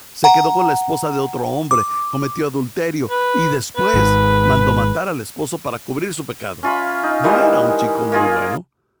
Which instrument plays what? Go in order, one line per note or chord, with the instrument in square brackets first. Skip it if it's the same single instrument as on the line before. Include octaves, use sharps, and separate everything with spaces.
[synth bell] F#5 A#5
D6
[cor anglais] B4
B4
[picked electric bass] G#1 G#2
[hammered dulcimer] C#4 F4 E5 B5
D#4
D#3 E3 G3 G#3
A#3 F4 G#4